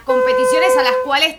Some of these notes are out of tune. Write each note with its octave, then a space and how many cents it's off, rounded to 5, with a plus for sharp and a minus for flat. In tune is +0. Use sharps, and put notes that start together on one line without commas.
C5 -45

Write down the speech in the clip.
competiciones a las cuales